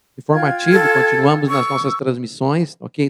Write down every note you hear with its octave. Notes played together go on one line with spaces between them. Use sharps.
F4 G5 G#6
A4
C#6 E6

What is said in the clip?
informativo, continuamos nas nossas transmissões, ok?